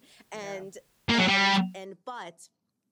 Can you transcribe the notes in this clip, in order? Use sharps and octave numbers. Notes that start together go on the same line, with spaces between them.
A#3
F#3
G3